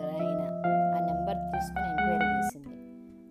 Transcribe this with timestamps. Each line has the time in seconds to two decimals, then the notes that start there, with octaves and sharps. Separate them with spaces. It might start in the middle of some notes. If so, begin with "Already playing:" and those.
Already playing: F3 D#5
0.19 F3 E5
0.64 F3 F5
1.09 D2
1.54 C#2 G5
1.76 F#5
1.98 G#3 F#5
2.21 F#5